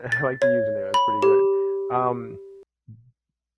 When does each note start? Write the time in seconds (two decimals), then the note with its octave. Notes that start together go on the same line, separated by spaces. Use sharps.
0.12 A6
0.42 C#5
0.94 B5
1.22 G4